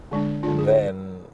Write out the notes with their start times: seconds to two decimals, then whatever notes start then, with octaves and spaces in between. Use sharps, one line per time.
0.11 D3 G#3 D4
0.43 D3 G#3 D4 F4
0.59 G#4